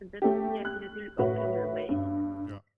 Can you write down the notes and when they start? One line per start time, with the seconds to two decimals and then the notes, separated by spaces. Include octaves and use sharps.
0.22 A3 G4
0.65 F#6
1.18 A2 F#4 B4
1.89 G2